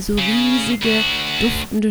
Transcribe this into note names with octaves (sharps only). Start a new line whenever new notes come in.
C#3
D2 F#4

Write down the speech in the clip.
so riesige duftende